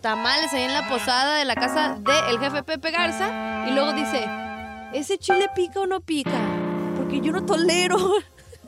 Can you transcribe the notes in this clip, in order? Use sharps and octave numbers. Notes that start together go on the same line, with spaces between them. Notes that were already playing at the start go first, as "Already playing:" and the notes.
E5 G#5 A#5 B5
A#3 C4 C#4 F#4 D#5 A#5
C3 G3 C#6 E6 G#6
A3 G5
G5
F3 G#3 D4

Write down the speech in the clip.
tamales ahí en la posada de la casa del jefe Pepe Garza. Y luego dice, ¿ese chile pica o no pica? Porque yo no tolero.